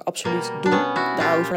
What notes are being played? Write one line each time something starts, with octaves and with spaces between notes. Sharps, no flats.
B2 G3 A#3
D4
B3 C#4
E4 F#4
A#2 G3 F4 G4